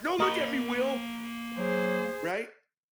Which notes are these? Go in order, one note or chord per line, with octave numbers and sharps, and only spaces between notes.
A#3 A#4 D#5 B5
F#3 G#4 C5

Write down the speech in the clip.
No, look at me, Will. Right?